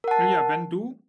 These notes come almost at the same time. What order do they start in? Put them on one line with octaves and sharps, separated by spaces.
A#4 F#5 A5